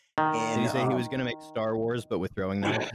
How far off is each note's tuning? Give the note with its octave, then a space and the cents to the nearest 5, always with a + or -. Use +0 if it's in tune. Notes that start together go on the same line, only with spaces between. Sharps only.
D#3 -5